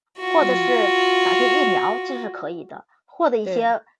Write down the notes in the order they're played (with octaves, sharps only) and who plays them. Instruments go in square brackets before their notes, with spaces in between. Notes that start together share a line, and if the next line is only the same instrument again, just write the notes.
[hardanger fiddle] F4 F#4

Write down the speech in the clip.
或者嗯是打些疫苗，这是可以的，或者一对些